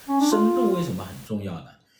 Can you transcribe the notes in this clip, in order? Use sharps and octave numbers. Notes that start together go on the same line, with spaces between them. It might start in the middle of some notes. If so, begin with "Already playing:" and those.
C#4
D4
F4